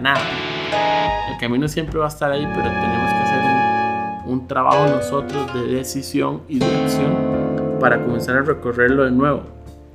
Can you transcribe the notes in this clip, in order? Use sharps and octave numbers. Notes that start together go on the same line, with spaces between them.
D3 E3 F#4 E5
G#4 B4 D#5 G#5 A#5
F#2 A2 F#3 D5 G#5
E4 G#4 B4 D5
B3
G4 G#4
F4
D3 D#3 A3 B3 C4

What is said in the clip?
nada. El camino siempre va a estar ahí, pero tenemos que hacer un, un trabajo nosotros de decisión y de acción para comenzar a recorrerlo de nuevo.